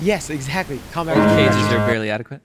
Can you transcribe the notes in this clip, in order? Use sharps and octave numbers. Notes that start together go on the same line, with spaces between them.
G#2